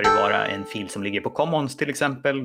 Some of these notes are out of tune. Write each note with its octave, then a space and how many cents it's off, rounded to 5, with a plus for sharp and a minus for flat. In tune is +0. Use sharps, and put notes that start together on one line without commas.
A4 +0 G5 +0